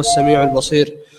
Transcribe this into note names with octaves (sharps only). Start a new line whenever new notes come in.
F5